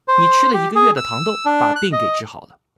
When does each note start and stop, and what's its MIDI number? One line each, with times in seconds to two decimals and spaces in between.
0.08 0.50 72
0.54 0.68 67
0.75 0.91 68
0.97 1.45 88
1.46 1.73 62
1.76 1.86 90
1.92 2.18 75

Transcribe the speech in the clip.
你吃了一个月的糖豆，把病给治好了。